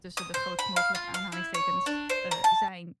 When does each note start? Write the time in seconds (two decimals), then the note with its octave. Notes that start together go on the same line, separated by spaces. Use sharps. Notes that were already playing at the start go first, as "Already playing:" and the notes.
0.17 D#6
0.34 C5
0.59 B5
0.76 F5
0.95 F4
1.14 F5
1.32 E4
1.54 C#5
1.86 D4
2.09 C5
2.31 A#5
2.44 A5